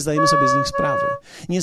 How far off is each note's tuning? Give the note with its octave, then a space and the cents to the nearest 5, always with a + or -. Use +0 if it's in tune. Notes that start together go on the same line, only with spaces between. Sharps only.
C#5 +40
C#5 +20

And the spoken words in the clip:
zdajemy sobie z nich sprawy. Nie